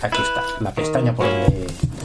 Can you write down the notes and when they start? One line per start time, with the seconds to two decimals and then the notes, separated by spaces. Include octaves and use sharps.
0.12 E4 B4
0.77 D#3
1.21 F#3 A#3 C#4 E4 F4